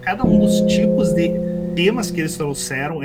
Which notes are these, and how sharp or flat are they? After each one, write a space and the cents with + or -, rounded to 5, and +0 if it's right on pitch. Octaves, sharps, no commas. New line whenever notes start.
F3 +0 G#3 +0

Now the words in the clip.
cada um dos tipos de temas que eles trouxeram.